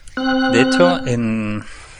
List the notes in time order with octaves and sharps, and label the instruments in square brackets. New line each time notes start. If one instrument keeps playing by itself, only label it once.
[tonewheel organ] C4 F#6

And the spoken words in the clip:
De hecho, en...